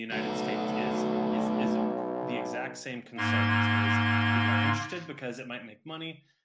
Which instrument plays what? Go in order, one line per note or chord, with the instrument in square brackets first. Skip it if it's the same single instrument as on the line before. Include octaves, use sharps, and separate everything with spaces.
[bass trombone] B1 [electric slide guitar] A3 F#4
[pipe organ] G#2 A#3 C6